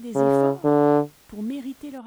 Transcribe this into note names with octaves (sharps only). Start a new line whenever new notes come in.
C#3
D3